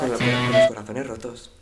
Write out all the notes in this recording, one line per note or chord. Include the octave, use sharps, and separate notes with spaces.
B2
E5